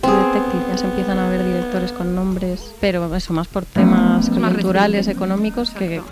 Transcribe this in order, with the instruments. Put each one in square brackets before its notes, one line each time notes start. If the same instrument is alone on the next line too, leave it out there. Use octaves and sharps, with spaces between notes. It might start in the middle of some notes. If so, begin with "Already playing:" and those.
[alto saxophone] B3 [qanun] C4 G#4
[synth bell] F3 F#3 A3 B3 C#4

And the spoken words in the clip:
True Detective ya se empiezan a ver directores con nombres, pero eso más por temas coyunturales, económicos, que,